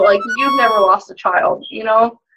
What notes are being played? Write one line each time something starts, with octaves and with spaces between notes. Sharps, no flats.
F5
C#6
E6
F#6
C#6